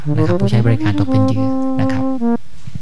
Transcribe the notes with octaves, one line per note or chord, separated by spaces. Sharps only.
D3
D#3
F3
G3
G#3
C4
D#4
D4
C4
C4
A#3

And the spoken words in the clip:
นะครับ ผู้ใช้บริการตกเป็นเหยื่อนะครับ